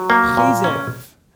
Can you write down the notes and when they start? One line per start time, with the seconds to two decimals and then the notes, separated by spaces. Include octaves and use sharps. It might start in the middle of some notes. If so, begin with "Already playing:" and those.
Already playing: F#3
0.10 A#3
0.37 A#2
0.64 C#4